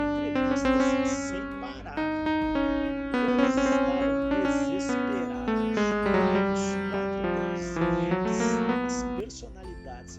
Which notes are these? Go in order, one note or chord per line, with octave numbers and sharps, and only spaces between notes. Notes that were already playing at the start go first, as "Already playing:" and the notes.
Already playing: D4
C4
C#4
C4
C#4
D#4
D#4
C#4
B3
B3
C#4
C4
C#4
C4
C#4
C#4
D4
C#4
B3
A3
G#3
G#3
G3
F#3
G3
G3
G3
F3
E3
F3
F#3
A3
A#3
B3